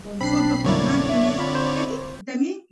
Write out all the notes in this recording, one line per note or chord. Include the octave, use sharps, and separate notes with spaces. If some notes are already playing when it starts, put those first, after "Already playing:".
B1 C4 D4 B5 C7
F#2 D3 G3 A#3 E4 C#5 D5
E5
C4 F4 B5
C5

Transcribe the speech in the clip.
con fotos, con imágenes. Y aquí también